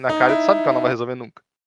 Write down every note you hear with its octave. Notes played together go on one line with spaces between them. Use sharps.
D#4
E4